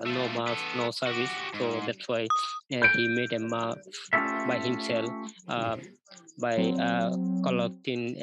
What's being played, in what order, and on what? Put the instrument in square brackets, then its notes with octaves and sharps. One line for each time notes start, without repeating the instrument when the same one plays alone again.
[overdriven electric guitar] A3 F4
B3 A4
F#4 G4
G#2
[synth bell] D#6
[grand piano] G6 D7
[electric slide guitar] A3 C#4 F4 G4 A4 E5
[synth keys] F#3 C4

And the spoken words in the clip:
uh, no mask no service. So that's why uh, he made a mask by himself uh, by uh, collecting